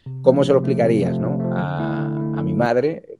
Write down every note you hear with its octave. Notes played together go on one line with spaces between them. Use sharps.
C3
F3 A3
C3
F3 A3
C3
F3 A3
C3
F3 A3
D3
A3 E4
D3
A3 E4
D3